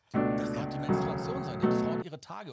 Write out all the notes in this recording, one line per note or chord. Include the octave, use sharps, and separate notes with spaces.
C#2 B2 A3 D4
E1 D2 C#3 F#3
B2 F#3 A3